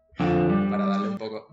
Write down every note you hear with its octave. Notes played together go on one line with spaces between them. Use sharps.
F2 D3 F3
G3